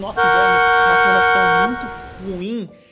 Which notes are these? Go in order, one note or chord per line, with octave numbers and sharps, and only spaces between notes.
A#4 F#5 C#6 G6